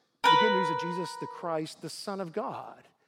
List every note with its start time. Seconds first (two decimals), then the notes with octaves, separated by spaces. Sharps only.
0.24 A#4 B4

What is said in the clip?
the good news of Jesus, the Christ, the Son of God.